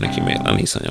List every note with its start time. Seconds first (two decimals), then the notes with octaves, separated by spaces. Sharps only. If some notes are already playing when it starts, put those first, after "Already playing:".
0.04 G2 C3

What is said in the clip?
neki mail, ali nisam, ja